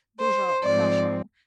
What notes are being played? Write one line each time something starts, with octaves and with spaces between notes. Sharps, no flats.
C5
G#2 F3 C4 D5